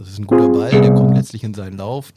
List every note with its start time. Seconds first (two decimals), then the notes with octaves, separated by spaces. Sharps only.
0.31 C4 F4 G#4
0.72 C2 B3 G#4